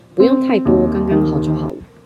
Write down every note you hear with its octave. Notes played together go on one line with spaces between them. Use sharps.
C4
D#2
D#3